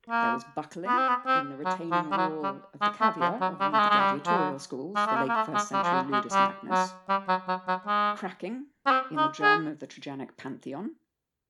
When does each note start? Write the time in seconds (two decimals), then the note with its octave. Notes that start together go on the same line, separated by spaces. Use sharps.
0.10 A#3
0.87 B3
0.98 C4
1.08 B3
1.27 C4
1.65 F#3
1.91 F3
2.12 G3
2.17 F#3
2.43 G3
2.82 G#3
3.01 A3
3.21 F3
3.41 F#3
3.60 G3
3.73 A3
3.79 G#3
3.90 G#3
3.99 G3
4.27 F3
4.37 F#3
4.96 G#3
5.06 A3
5.16 A#3
5.29 A#3
5.35 A3
5.54 G#3
5.73 G3
5.83 F3
5.94 F#3
6.12 G#3
6.32 G3
6.70 F#3
7.09 G3
7.29 F#3
7.48 F#3
7.68 F#3
7.87 G#3
8.86 C#4
8.91 C4
9.17 D#4
9.42 G#4